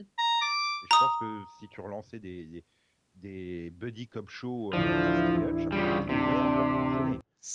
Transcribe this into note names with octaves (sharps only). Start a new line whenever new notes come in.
A#5
D6
A#5 D#6
A1 D2 F3 E4 D5
C#3 G3 F4
C3 D4